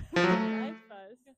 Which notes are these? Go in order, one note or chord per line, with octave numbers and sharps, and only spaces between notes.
F3
F#3
A3